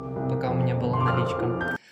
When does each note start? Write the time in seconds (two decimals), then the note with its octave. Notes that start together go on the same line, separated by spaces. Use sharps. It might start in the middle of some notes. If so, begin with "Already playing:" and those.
Already playing: C2 D6
0.16 C2
0.47 F2
0.77 G1
0.93 C6
1.01 D6
1.08 F2 F6
1.38 F3
1.61 G6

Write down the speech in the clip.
Пока у меня была наличка.